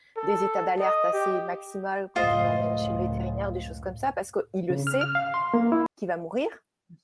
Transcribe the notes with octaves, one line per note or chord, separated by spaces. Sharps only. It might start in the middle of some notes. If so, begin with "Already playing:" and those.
A4
D#5
G4
C#2 F#2 A2 F4 C5 D#5
C#3
F6
F6
F5
C6
A#3
E4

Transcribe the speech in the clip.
des états d'alerte assez maximales quand on l'emmène chez le vétérinaire, des choses comme ça, parce qu'il le sait qu'il va mourir.